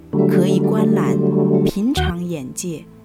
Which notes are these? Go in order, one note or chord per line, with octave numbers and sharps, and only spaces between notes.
D3 F#3 G3 A3
D#2 F#4 F#5 G6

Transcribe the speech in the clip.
可以观览平常眼界